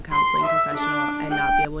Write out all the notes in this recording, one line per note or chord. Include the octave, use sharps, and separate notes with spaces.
C6
E5
D4
G5